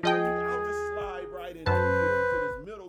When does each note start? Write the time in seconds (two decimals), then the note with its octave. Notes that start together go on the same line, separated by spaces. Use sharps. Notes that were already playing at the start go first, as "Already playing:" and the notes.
0.03 F3 G#4 D#5 G5
1.66 F#2 B4 C5 A5